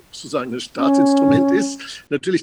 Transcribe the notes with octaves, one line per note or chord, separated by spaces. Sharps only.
C#4